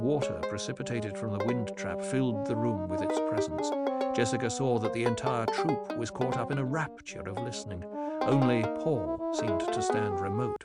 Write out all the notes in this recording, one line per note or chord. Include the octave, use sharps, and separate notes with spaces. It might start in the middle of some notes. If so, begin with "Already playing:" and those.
Already playing: G#3
C#5
C5
G3
G3
G#3
G3
C5
F#3 B4
G3
G3
C#4
D4
D#4
D#4
D4
D#4
B4
A#4
G4
D#4
D4 G#4
C#4 C#5
C4 C#5
C#5
B3
A#3 C5
A#3
B4
A3
G3 A4
A4
G4
G#4
D#4
F#3
B3
C4
G3 D4
A3
A#3
G3
F#3
C#4
G#3
G#3
G#3
D4
D#4
C4
C#4
C4
A#3
D#4
E4
E4
D#4
A3
G#3 E4
F4
A3
F#4
B3 G#4
G4
G#4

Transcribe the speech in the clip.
water precipitated from the wind trap filled the room with its presence. Jessica saw that the entire troop was caught up in a rapture of listening. Only Paul seemed to stand remote